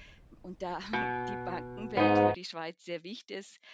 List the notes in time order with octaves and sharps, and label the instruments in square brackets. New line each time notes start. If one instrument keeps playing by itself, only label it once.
[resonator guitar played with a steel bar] B2
[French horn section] G#2 [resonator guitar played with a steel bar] B3 D#4